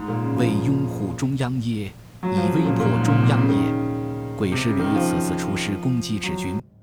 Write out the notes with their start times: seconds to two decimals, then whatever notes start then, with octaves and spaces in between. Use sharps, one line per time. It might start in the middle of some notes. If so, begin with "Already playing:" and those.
Already playing: G#2
0.08 A#2
0.22 C#3
0.36 F3
2.23 F#3
2.37 F3
2.51 C#3
2.66 A#2
2.80 A#2
2.95 G#2
3.08 A#2
3.22 C3
3.37 C#3
3.49 D#3
3.61 C#3
4.52 C3
4.66 C#3
4.80 D#3
4.95 F3
6.23 F#3